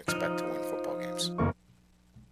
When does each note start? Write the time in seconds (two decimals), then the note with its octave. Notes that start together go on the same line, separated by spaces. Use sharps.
0.08 F3 D#4 F6
1.38 F#1 A#3 C#6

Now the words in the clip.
expect to win football games.